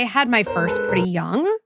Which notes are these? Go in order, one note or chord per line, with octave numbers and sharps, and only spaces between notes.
B3
A#4 C5
G#3
A4 B4
B2 A#4 C5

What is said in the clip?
had my first pretty young,